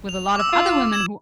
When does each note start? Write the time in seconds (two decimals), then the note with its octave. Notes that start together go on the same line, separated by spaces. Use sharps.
0.09 F7
0.36 D6 E6
0.52 F4
0.92 G#6 E7 F#7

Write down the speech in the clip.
with a lot of other women who